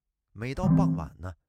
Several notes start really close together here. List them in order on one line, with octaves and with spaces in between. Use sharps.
G3 E3 C4